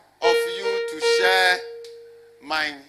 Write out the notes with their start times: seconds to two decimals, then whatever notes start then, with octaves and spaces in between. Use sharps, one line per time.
0.24 A#4
0.63 A#4
1.02 A#4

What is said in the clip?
of you to share my